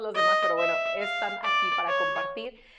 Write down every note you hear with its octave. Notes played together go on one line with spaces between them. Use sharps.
D#5
E5
F5
D5
C#5